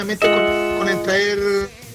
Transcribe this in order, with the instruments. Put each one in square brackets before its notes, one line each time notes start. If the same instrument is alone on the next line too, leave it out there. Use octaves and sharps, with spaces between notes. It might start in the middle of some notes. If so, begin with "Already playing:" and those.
[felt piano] G#3 [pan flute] F4 [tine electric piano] D#5 [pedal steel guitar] E5 F#5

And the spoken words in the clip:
con, con el traer